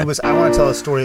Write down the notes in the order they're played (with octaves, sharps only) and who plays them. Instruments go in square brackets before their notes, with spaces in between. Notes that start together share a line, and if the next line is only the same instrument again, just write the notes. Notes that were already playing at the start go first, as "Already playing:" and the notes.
[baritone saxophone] A#2 [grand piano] D4